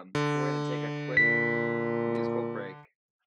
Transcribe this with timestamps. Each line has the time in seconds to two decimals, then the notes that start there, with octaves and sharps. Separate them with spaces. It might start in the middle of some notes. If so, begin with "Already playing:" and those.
0.15 D3
1.17 A#2 B6